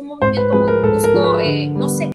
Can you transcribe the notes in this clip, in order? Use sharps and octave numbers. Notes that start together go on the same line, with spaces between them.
G#2 C5
B4
F3 G#3 B4
A#4
G#2 A4
A#4
F3 G#3
B4
D3
G3 B3